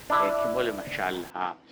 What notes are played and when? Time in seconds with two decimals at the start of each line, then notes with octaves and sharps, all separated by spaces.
0.10 D4 E4 E5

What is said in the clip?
אה, כמו למשל ה,